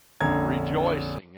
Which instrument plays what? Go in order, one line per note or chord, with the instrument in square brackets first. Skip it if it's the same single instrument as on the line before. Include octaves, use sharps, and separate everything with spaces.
[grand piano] A#1 F2 D3 C#4 A#5 G#6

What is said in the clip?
rejoicing.